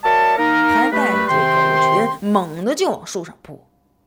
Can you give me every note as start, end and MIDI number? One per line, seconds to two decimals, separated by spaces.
0.04 0.35 66
0.04 0.35 70
0.04 0.35 73
0.04 0.35 74
0.04 0.35 76
0.04 0.35 81
0.38 0.87 58
0.38 0.87 63
0.38 0.87 70
0.92 1.25 55
0.92 1.25 57
0.92 1.25 71
1.28 2.12 48
1.28 2.12 51
1.28 2.12 79
1.28 2.12 84